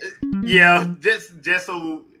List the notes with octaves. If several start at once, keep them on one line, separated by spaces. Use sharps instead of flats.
C#4
G3
A#3
F3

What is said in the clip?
yeah, just just so,